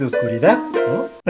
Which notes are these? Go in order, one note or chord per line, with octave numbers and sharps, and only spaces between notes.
B4 D5
D#4
F4 A#4 C5 E5